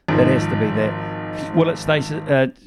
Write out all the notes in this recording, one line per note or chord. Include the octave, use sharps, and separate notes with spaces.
G#1 G#2 F3